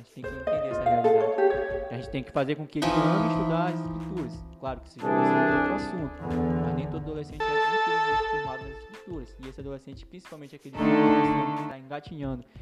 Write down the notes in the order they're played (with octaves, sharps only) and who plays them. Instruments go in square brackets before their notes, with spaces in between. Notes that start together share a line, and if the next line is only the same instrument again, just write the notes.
[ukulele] C5
D#5
F4
F5
A4
C#5
G4
C#5
[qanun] E3 F3 D#4 E4
[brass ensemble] C2 E3 A4 [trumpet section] D4 G#4
[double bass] E2 D3
[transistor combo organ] A4
[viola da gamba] D3 D#3 A3